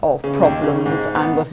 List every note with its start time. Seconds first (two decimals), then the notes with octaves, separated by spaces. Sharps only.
0.24 C#3
0.43 D#2
0.64 C#3
0.86 G#2
1.15 B3